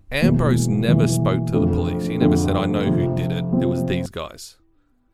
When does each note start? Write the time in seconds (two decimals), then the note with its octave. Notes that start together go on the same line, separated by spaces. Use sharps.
0.22 E1 E2 E3 A#3 E4
0.88 E1 E2 E3 A#3 E4
1.53 F2 D3 A3
2.21 F2 D3 A3
2.87 C3 F3 C4
3.52 C3 F3 C4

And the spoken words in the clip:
Ambrose never spoke to the police. He never said, I know who did it. It was these guys.